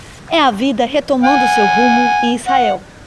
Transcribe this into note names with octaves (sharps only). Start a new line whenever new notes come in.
F#5 G#5
F#5